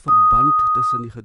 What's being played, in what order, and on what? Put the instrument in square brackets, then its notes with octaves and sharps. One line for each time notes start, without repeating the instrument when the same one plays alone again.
[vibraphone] D#6